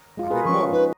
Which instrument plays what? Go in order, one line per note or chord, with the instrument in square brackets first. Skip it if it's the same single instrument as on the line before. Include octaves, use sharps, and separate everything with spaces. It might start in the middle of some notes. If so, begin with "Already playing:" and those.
[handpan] G#3 F4
G#4 A#4 B4
[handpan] F3 C#4 [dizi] C#6
[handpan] D#4 [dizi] B4